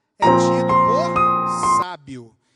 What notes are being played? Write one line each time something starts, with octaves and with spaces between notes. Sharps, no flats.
A#2 F3 C4 A#5
C6
D#6
C6